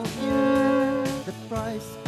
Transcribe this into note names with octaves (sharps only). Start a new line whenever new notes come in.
C#4 C5